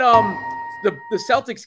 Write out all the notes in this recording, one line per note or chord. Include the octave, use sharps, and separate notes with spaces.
A#5